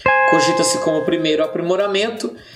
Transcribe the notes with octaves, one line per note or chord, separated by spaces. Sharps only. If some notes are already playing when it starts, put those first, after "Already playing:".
C5 G#5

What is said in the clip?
Cogita-se como primeiro aprimoramento